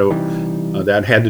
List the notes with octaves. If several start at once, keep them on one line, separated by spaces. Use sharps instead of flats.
C3 E3 G3 D#4